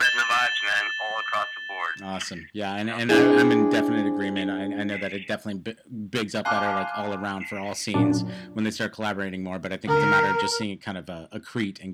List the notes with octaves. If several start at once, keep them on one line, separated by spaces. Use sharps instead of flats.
A6 E7 G7
C4 D4 E4 G#4
F5 G#5 A5 C6 D6 F6 F#6
F#2 A#2 D4
D2 A#4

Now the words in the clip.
Spreading the vibes, man, all across the board. Awesome. Yeah, and, and I, I'm in definite agreement. I, I know that it definitely b- bigs up better, like all around for all scenes when they start collaborating more. But I think it's a matter of just seeing it kind of uh, accrete and